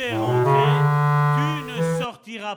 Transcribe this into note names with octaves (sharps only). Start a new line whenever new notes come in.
A2
B2
C#3
D3
E3